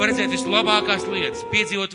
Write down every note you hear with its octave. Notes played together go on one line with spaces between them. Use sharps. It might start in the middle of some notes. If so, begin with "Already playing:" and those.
Already playing: C4
B3
F4
F#4
G#4
A4
A#4
A4
A#4
A4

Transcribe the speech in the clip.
vari redzēt vislabākās lietas, piedzīvot